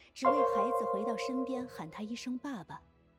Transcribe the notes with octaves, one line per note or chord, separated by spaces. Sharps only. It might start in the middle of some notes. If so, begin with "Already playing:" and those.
A#4 C5 C#5 F5 C6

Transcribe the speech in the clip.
只为孩子回到身边喊他一声爸爸，